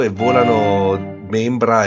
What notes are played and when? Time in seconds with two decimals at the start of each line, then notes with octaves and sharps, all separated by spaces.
0.17 G2 D#3 G3 D4 F5